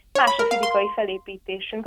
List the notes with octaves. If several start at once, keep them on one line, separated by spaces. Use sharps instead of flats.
C#5
B5
A#4
F5
C6